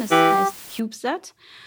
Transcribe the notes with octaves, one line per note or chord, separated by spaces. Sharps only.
E3 G4